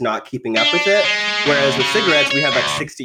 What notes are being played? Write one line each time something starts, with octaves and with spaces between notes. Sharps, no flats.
D4
G#3
D#2
C#3
C#4
C#5
D2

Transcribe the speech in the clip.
not keeping up with it. Whereas with cigarettes, we have like sixty